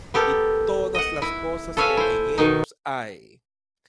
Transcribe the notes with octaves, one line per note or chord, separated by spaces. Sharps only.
B3 G4 A4 A#4
D#5 F#5
E4
A4 B4 C#5 E5 F5 G#5
E4 C5
B2 D#3 D#4